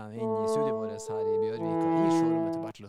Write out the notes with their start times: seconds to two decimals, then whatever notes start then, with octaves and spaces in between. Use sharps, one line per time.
0.18 A3
1.07 A4
1.59 E3